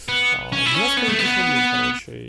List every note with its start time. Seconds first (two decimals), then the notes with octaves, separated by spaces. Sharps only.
0.08 B3
0.52 C#4
0.66 E4
0.75 C#4
0.97 B3
1.08 A3
1.19 B3